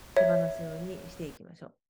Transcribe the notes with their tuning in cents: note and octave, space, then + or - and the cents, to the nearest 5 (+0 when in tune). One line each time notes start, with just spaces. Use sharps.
C#5 +0 E5 +0